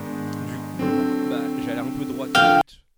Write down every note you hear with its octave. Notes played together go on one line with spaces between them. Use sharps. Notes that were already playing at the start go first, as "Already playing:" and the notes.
Already playing: G#2 D#3 G#3 B3 D4
D3 F#3 A3 C4
D3 F3 A3 F5 G5